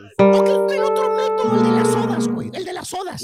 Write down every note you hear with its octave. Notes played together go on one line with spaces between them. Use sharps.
G3 A#4
A4
B2 G#3 A#3